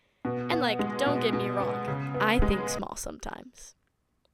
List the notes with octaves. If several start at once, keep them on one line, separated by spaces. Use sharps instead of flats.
B2
B3
G#3
B2
B2
B3
C#3
B3
G#3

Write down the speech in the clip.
And like, don't get me wrong, I think small sometimes.